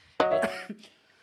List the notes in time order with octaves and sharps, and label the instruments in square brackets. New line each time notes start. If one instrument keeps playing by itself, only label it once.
[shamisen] F#3 [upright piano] D#5
[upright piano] C#5 E5